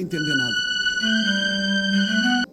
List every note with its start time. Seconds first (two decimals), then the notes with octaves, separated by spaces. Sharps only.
0.10 F#6
1.01 A3 G6
1.24 G3
1.47 G6
1.92 G3 F#6
2.07 A3
2.23 B3